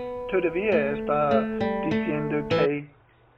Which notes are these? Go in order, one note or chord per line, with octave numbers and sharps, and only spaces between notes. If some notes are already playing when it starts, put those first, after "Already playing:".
Already playing: B3
A3
A3
G3
A3
E3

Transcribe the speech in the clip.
todavía está diciendo que